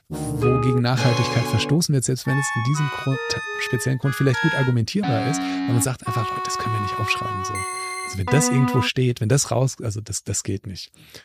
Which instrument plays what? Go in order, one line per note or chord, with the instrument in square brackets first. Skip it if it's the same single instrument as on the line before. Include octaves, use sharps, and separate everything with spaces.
[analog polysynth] D2 D3 D#3
[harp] G#4 D#6
[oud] B2 D3 [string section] C#5 G#5 C6
[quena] G#5 [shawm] A5 [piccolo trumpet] C#6
[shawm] F#4 [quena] B5 [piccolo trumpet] D#6
[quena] A#4 [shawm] A5
[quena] G#4
[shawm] G#4 [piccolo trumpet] D6 [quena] F#6
[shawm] A#4 [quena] A5 [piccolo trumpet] G#6
[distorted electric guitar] C#4 F#5
[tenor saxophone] F#4
[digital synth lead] C7
B3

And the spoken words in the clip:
wo gegen Nachhaltigkeit verstoßen wird, selbst wenn es in diesem Grund, speziellen Grund vielleicht gut argumentierbar ist, weil man sagt einfach, Leute, das können wir nicht aufschreiben so. Also wenn das irgendwo steht, wenn das raus, also das, das geht nicht.